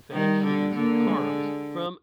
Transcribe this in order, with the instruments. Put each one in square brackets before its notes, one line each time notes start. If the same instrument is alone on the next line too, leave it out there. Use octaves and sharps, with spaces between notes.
[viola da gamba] D#3 [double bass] G3
[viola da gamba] D3
[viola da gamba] D3 [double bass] A#3
[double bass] G#3